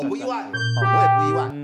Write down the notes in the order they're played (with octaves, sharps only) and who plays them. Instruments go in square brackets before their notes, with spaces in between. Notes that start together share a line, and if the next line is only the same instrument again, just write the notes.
[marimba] C#4
[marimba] A#2 [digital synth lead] G6
[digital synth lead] G4